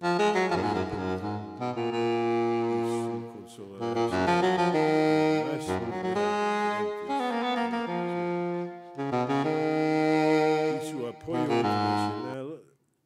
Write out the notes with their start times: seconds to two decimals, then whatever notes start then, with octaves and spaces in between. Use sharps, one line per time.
0.03 F3
0.19 G#3
0.35 F#3
0.50 F3
0.56 F#2
0.62 G#2
0.74 F#2
0.91 G#2
0.98 F#2
1.21 G#2
1.60 B2
1.76 A#2
1.92 A#2
3.80 A#2
3.95 A#2
4.11 F#2
4.27 F3
4.42 F#3
4.58 F3
4.74 D#3
5.67 F#2
5.80 A#2
5.91 F#3
6.03 F#3
6.15 G#3
7.09 C#4
7.20 B3
7.31 A#3
7.43 B3
7.56 A#3
7.72 A#3
7.87 F3
8.97 C#3
9.12 B2
9.29 C#3
9.44 D#3
11.32 B2
11.48 A#2
11.63 G#2